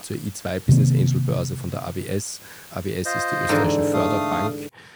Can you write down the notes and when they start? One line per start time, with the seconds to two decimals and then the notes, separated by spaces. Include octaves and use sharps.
0.69 C3 D#3 A#3 C4
3.05 F4 C5 D#5
3.49 G#2 D3 E3
3.94 A3 F5 D#6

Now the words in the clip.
Zur i2 Business Angel Börse von der AWS. AWS ist die österreichische Förderbank